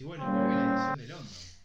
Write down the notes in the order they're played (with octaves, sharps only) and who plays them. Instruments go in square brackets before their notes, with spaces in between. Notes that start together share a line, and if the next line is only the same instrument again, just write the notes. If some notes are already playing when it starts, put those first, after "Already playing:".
[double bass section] A#2 G3 A#3 C#4 [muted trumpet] C4